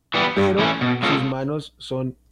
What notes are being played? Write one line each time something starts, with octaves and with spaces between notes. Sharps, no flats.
E3 G3 B3
G2
E3 A3 C#4
B2
G#3 C#4 F4 A4